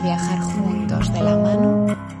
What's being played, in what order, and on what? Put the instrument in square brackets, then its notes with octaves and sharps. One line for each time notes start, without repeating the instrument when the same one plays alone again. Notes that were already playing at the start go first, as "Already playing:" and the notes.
Already playing: [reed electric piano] F3 G#5
F3
G#3
A#2
G#3 D#5
G#3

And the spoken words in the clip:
viajar juntos de la mano